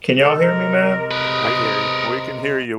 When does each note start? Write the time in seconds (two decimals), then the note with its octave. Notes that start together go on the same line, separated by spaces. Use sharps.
0.20 C3 G#3 A4
0.41 A#4
1.11 A#4 B4 D#6